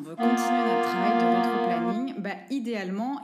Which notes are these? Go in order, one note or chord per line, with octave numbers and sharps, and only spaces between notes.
A#3 B3 F4